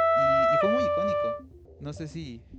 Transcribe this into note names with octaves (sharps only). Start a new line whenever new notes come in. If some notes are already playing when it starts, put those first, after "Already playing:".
Already playing: E5
D5